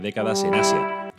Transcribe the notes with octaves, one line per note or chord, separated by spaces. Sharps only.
G3
E4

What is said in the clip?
décadas en Asia.